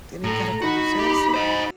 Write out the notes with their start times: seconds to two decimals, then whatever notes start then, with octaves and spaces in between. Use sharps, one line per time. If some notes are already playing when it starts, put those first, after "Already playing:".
0.24 A2 A4 A#5
0.62 D#4 F#4 B5
0.99 G4
1.34 C5 D#5